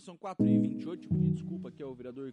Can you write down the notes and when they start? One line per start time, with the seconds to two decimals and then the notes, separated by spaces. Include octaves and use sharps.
0.39 A#2 G#3 B3 D#4
1.11 F#2 D#3 F#3